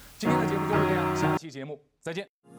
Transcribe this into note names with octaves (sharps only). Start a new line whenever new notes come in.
F#2 D#3 F#3
F#2 D#3 F#3
D#3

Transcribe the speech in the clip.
今天的节目就是这样，下期节目再见。